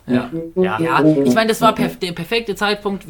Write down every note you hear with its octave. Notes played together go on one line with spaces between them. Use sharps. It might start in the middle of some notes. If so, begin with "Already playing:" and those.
B2
E3
F#3
E3
C#3
D#3
C#3
B2
E2
E2